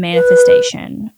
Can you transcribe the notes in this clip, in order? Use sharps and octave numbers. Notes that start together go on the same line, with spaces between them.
B4